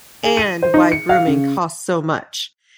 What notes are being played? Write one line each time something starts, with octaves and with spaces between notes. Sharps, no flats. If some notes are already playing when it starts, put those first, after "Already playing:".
G#4
D#7
C5
D#4
C#7
F5
C#3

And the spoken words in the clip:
and why grooming costs so much.